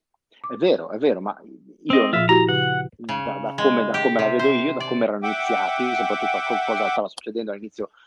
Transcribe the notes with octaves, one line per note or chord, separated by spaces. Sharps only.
D6
C4 D#5
A#2 F3 F4 E5
E4 F#4 G4 A#5
C#3 F#5
C#3
G#3
G4
C3
C5
D5
E5 F#5 G5 D6